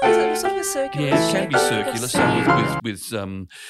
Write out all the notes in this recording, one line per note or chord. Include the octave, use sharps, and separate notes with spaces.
A3 F4 F#4 A4 F#5 G5
G4
E3 A3 E4 A4
G4 A4 D5 F#5 F6 F#6
C2 G#2 F3
C#2 E3 F5 C6 F6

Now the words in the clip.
Is it sort of a circular? Shape? Yeah, it can be that I think I've circular. So with with with um